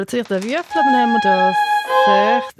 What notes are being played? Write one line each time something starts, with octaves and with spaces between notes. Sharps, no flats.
G#5
C5 G#5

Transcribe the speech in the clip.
Jetzt ich da würfeln, dann haben wir da sechs,